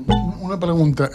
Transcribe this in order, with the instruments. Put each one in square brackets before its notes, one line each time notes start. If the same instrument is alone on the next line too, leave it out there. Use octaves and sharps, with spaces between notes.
[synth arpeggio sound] G#1 A#2 G#3 F#5 A5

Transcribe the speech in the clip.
Una pregunta.